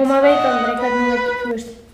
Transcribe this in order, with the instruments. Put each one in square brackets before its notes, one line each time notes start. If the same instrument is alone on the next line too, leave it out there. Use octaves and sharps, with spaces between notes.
[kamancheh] D#5 F#5
B4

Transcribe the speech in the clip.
og maður veit aldrei hvernig það, þú veist,